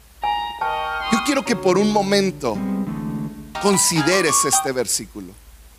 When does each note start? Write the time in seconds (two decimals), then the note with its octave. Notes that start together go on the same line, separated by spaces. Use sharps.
0.24 G#5 A#5
0.61 A#4 D#5 G5 A5 C#6 F6
1.03 C6 D#6
1.46 D3 F#4 C#5 A#5
2.55 G3 G#3 B3 C4
2.87 D3 E3 G#3 A3
3.55 D#4 G4 F5
3.73 B5
3.96 D#4 G#4 F5 G#5
4.12 C5 D5 C6 D6
4.27 C#6 D6
4.53 G5 D#6